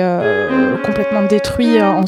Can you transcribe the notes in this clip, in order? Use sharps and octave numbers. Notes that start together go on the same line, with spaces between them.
G#4
C4
C#4
D#4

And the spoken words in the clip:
euh, complètement détruit euh, en